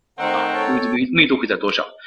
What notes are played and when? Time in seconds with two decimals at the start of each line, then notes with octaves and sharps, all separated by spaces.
0.19 D#3 A3 C4 A#4 C5 D#5 F#5
0.53 A4 C#5 G5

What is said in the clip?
啊？密度密密度会在多少？